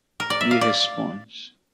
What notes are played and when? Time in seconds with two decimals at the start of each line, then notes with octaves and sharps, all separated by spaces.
0.20 A#4
0.30 D5
0.41 E5
0.51 F5
0.61 D5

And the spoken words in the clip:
Me responde.